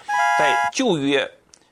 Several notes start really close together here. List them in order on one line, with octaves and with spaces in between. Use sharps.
G#5 B5 F5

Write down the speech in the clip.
在旧约，